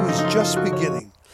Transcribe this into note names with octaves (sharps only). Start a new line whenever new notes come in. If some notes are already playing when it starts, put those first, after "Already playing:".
Already playing: F#2 C#3 F3 A4
D#4
D#4
F4
F4
F#4
C#5